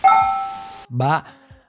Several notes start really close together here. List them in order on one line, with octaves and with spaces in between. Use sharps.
G5 E6 A5